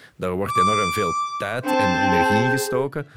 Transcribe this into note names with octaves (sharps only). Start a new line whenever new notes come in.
D6
C4 D4 C5 A5
G#4